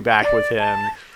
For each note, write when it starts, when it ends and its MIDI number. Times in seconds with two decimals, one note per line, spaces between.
0.23 0.48 74
0.60 0.88 81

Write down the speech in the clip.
back with him.